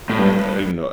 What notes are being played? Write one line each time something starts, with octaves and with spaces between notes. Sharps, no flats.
A2
G2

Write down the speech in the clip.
I don't know.